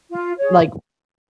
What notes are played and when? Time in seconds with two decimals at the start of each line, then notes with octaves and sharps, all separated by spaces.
0.11 F4
0.37 G#4 C#5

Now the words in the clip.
like